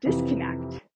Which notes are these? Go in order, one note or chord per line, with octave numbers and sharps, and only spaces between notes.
F2 C3 E3